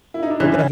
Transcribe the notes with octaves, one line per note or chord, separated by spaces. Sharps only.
E4
D#4
D4
E3 C#4